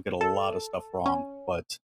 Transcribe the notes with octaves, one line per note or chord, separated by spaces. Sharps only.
A4
C#4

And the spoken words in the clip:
get a lot of stuff wrong. But